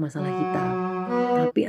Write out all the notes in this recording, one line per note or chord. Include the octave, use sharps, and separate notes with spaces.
F#3
B3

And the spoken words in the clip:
masalah kita. Tapi